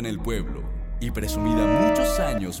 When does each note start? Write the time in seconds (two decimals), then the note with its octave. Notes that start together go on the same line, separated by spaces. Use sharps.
1.26 D#4
1.56 D5 E5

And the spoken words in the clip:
en el pueblo y presumida muchos años